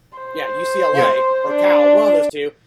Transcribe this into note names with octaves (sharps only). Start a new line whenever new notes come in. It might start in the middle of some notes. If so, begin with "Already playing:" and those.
C5
D4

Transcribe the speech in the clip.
yeah ucla Yeah. or cal one of those two